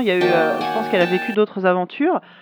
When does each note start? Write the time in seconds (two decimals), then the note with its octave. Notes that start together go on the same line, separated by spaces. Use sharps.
0.20 D#3 F#3 A#3 G5 A5
0.61 F#5 G#5
1.01 G5 A5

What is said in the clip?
Il y a eu, euh, je pense qu'elle a vécu d'autres aventures.